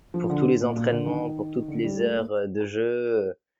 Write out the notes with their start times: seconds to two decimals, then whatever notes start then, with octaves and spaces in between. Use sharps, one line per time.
0.14 F3
0.30 D3
0.61 A#2
0.76 A#2
0.91 D3
1.06 D#3
1.68 D3
1.84 G3
1.99 A3
2.15 A#3